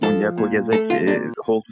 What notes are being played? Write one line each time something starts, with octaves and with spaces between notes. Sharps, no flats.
F3 A4
A#2
A3 A4
F4
A#2 D4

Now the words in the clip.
mondják, hogy ez egy holt